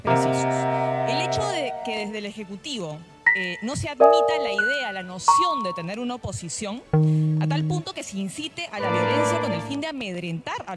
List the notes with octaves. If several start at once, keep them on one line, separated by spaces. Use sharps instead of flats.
C3 A#3 D#5 E5 F#5
A#5 A#6 B6
A#4 D5 E5 G#5 D#6
F#6
A#5 C#6
D#3
A2 A#3 D4 B4 D5